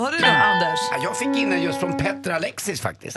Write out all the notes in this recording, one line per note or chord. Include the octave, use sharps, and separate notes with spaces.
B4 G5 A5
C#4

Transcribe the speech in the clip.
Har du någon, Anders? Ja, Jag fick in den just från Petter Alexis faktiskt.